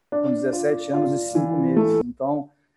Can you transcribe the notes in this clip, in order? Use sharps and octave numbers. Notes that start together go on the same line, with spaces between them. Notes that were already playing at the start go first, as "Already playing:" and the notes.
D4
F4
F4
E3
A3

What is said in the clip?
com 17 anos e 5 meses. Então,